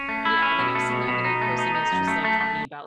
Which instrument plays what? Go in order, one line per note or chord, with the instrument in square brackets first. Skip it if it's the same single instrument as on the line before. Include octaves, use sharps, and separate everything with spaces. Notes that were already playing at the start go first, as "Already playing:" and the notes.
Already playing: [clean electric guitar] C#4
A3
E4
C#4
B2
A3
B2
B2
D#4
A3
D#4
D#4
F#2
A3
A3
A3